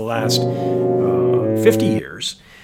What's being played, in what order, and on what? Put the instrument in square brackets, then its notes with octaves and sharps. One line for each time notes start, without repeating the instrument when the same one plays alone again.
[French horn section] G2 D3 F3 A#3 C#4 [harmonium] B2
[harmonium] B2
A2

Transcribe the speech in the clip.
last uh, 50 years,